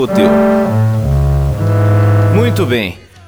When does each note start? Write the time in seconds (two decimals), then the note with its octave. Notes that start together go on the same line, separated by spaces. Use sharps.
0.11 G3 A3
0.69 A2
1.03 C#2
1.55 G#2 E3